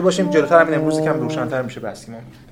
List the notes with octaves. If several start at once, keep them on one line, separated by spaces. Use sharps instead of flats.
D4
D#3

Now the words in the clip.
باشیم. جلوتر همین امروز کم روشنتر میشه بحثیم